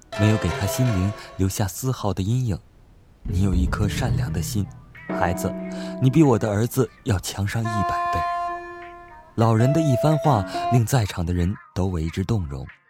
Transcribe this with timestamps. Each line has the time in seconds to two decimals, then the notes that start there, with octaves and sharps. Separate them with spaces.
0.12 G3 A4 E5
0.27 G4 C5
0.48 C#3 D#4 G4 A#4
0.61 B4 E5
0.73 E3
0.85 F4 B4 C#5
3.25 C#3 A#3
3.52 D2
3.67 D#3
3.82 D3 E3
3.96 A#1 C3
4.09 D#3
5.09 F#3 D#4 E4 F#4 A#4 F#5
7.64 F4
9.60 E5
10.24 F#2
10.54 F4